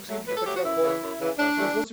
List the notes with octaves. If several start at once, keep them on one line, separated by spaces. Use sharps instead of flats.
F#3 A3
A2 B4
A4
F#3 A3 G4
F#4
F#2 E4
C#3 E3
F#2
C#3 E3
A2 D4
E3 A3